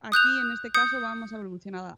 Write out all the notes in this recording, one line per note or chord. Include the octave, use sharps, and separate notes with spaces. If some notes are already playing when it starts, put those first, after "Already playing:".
D#6 F#6 G6 F7
D#6 G6 C#7